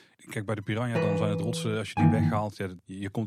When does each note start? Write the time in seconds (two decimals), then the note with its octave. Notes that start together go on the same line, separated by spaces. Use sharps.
0.95 E3 A#4 B4
1.97 G2 D#3 E3 A#3 G5 G#5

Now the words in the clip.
Kijk, bij de Piranha dan zijn het rotsen, als je die weghaalt, ja, je komt